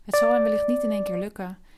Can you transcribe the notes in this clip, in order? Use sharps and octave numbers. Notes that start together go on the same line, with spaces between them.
D5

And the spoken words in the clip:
Het zal hem wellicht niet in één keer lukken